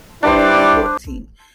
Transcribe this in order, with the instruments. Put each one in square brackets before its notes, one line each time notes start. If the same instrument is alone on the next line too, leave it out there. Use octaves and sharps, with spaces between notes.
[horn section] G3 E4 D5 [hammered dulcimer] D4 B4 C5